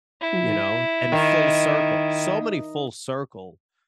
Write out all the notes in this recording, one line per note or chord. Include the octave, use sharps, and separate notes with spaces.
E4
D#3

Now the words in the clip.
you Mhm. know, and full circle. So many full circle